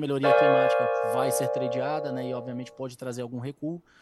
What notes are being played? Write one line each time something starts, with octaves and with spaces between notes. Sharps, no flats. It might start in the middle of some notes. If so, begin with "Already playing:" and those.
A#4 C5 D5 F5 G#5 C#6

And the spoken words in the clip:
melhoria climática vai ser tradeada, né, e obviamente pode trazer algum recuo,